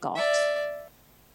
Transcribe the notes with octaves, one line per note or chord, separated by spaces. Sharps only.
D5 E5